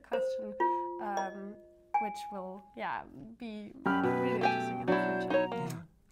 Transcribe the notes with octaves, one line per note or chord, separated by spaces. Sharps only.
C5
F4
D#5
G#5
F#2 G4 B5 F6
B2 B4
A3 G4 G5 G#5
F#3 D4 E4 G6
D#4 E4 C#5 A#5
A#3